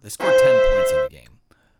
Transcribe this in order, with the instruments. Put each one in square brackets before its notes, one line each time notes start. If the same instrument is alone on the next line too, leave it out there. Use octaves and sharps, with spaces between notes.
[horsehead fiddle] C5 E5